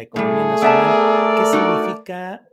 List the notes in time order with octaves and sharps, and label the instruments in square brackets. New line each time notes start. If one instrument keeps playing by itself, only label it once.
[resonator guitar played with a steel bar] A2 G3 [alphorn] A3 [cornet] G#4
[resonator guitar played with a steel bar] B3 E5 A5 [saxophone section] A4 A#4 D5
[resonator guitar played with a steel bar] D#4 F#4